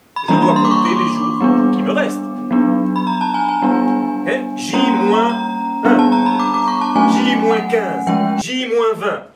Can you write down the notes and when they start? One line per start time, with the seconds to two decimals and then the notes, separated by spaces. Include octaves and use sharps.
0.16 B5
0.28 E3 G3 A#3 D4 A#5
0.42 B5
0.56 C6
0.65 D6
0.71 C#6
0.85 D6
1.41 G3 B3 D4
2.51 F#3 B3 D4
2.96 B5
3.07 A#5
3.21 A5
3.34 G#5
3.49 G#5
3.62 G3 B3 D4
4.73 G3 A#3 C#4 A#5
5.29 A#5
5.85 G3 B3 D4
5.99 A5
6.12 A#5
6.26 B5
6.39 D6
6.54 D6
6.68 C#6
6.81 A5
6.96 F#3 A3 C#4 G#5
7.51 F#5
8.07 F3 G#3 C#4 G5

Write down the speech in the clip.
je dois compter les jours qui me restent. Hein? J-1, J-15, J-20.